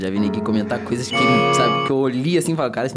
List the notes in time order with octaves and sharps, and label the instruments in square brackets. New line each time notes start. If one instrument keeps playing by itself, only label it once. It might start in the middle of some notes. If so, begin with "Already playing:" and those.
[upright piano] F#2 A2 G#3
[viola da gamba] C#3 F3 C#4 [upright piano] A#3 F4 [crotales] D6 C#7 F#7